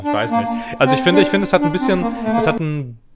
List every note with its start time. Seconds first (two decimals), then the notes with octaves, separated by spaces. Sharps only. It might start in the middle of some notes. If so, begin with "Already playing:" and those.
0.04 D4
0.31 A#3
0.85 C4
1.12 D4
1.61 D4
1.81 C4
2.01 A#3
2.23 A3
2.31 A#3
2.39 A3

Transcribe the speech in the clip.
Ich weiß nicht. Also ich finde, ich finde, es hat ein bisschen, es hat ein